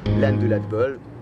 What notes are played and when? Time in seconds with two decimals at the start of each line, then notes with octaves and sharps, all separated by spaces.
0.06 G#2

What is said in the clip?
lendületből